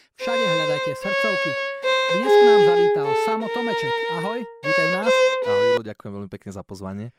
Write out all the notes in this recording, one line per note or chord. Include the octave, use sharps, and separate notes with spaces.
C5
C#5
C5
G#4
A4
A#4
C#5
C5
B4